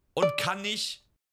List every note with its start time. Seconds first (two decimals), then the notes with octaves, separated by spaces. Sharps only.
0.22 D5